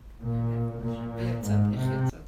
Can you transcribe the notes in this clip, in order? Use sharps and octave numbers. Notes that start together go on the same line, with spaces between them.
A#2
A#2
G#2
C3